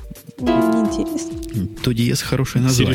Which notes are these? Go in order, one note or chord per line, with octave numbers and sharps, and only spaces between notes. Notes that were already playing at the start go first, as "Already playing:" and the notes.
F#3 E4 F4 G#4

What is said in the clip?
неинтересно. До диез хорошее название.